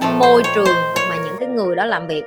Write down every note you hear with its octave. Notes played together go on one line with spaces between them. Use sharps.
A#2 F3 A3 A4
C5
C#5
C5
C#5